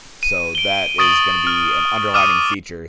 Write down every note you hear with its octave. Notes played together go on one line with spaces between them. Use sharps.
D#7
D7 G7
C#6 D#6 A6 D7 F#7 G7
F6
D6 D#6 F6 D#7